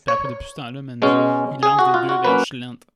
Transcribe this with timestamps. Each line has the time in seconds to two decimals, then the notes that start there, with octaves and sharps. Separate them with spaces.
0.08 C#5
1.02 B2 G#3 C#4
1.63 G#4
1.79 F#4
1.94 F4
2.09 F#4
2.25 F#3 A#3 C#4 B4